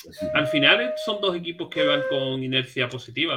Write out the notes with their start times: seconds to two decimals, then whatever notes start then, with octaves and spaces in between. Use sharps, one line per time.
0.18 D#5
1.76 C5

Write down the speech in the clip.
al final son dos equipos que van con inercia positiva.